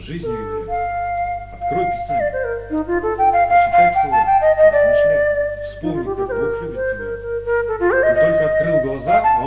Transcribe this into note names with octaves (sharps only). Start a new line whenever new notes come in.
A#4
A4
F5
F5
F5
D5
C5
A#4
D#4
F4
A4
G5
F5
F5
F5
G5
A5
G5
D#5
D#5
D5
D#4
F4
G4
G4
C5
A#4
C5
A#4
A#4
A#4
A4
F4
C5
D#5
D#5
F5
A5